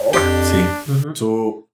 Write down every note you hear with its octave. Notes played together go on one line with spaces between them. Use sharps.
F2 D4 G4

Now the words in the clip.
obra. Sí, su